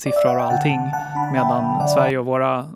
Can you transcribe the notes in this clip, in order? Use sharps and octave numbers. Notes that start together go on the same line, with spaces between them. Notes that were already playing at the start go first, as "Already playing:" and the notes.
D5
E5
F#5
G5
D3 F#5 A5
D3
D3 F#5 A5
D4 B5
F#5 A5
F#3 E5 G5
D3
D3 D5 F#5